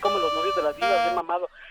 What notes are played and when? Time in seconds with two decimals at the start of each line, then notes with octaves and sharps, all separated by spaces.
0.05 D5
0.82 A#3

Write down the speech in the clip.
como los novios de la diva, bien mamado.